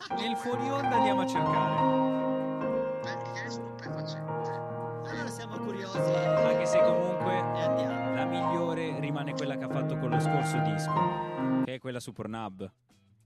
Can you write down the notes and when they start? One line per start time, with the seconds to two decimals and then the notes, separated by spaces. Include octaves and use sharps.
0.10 A#3 G5
0.52 A#2
0.84 G5
0.94 C4 A#5
1.35 D#3 A#5
1.46 C6
1.55 A#5
1.78 C4 A#5
2.19 C4
2.61 A#3 C5
3.02 A#2
3.44 A#3
3.86 D#3
4.28 A#2 A#4
4.70 A#2
5.11 A#3
5.53 A#3
5.95 D#3 C5
6.14 F5
6.25 D#5
6.37 A#3 C5
6.73 D#5
6.79 A#3 C5
7.20 A#2
7.62 C4 D#5
7.90 F5
8.04 C4
8.18 G5
8.42 C6
8.46 C4 A#5
8.87 D#3
9.29 C4
9.70 D#3
10.12 D#3 G5
10.26 F5
10.40 G5
10.54 D#3
10.88 C6
10.96 F3 A#5
11.37 C3